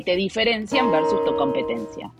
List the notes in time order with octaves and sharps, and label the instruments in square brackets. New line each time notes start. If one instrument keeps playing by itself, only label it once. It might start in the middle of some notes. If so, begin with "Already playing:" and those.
[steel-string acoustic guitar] C#4 D#4 [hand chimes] A#4 A#5 C6